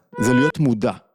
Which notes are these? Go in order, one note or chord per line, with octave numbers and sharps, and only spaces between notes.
B4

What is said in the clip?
זה להיות מודע